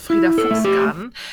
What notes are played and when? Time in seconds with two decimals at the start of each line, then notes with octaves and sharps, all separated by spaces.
0.10 E4
0.38 A4
0.51 A3
0.65 G4